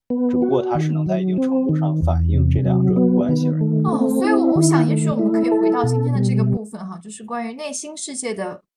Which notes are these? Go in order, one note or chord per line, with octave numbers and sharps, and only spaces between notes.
B3
F#4
D#3
F#3
C4
D#3
E2
C3
F#3
B3
D#3
A3
C4
E4
D#3
A3
E4
A4
B2
G3